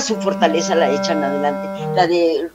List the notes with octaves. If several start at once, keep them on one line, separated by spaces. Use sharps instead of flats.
G3
D#3